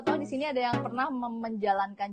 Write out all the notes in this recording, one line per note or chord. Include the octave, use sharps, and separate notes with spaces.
A#2 G#3 D#4 F#4
B2 G#3 C#4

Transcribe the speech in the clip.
tahu di sini ada yang pernah menjalankan